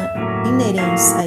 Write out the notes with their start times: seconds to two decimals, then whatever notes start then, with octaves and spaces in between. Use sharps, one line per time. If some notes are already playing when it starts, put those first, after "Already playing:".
Already playing: E5
0.15 A2 F#3 A#3 C#4
0.78 A2 F#3 A#3 C#4 F5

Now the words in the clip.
inerentes a